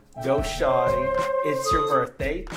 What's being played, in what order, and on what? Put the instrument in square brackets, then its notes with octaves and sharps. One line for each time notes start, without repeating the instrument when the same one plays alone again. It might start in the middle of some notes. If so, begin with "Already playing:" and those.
[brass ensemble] D3 E5 G5
[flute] C5 [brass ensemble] C#5
[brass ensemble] A4 [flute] D#6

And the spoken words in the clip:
go, shawty. It's your birthday.